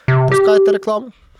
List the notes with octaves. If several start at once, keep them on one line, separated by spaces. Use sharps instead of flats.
C3
G4